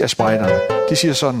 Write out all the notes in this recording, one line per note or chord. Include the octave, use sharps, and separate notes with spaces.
F#3
E3
F#3
G3 B4
C4 A4